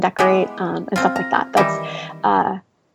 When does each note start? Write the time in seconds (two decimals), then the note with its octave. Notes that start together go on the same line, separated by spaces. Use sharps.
0.19 G#3 B3 E4 G4
0.96 C4 F4
1.16 A#5
1.57 D#3 E3 G3 D#4 E4